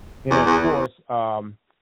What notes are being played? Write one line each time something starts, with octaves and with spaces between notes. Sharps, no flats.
E2
E2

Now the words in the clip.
And then of course um,